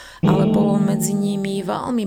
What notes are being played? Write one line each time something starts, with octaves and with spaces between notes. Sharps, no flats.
D#3 E3 G3 A3